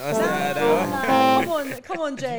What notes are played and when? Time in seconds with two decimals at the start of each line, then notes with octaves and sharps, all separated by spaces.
0.10 F2 C3 E3 G3 A3
0.59 G2 F3 A#3
1.08 A2 G3 C4